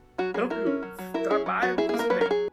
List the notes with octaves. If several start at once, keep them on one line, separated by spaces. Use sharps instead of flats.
F#3 F#4
F#3 G#4
E4 A#4
C#4
F#3
F#3
E4 A#4
C#4 G#4
F#3
F#3 F#4
E4 G#4
G#4
A#3
A#4
F#3 B4
A#4
F#3 G#4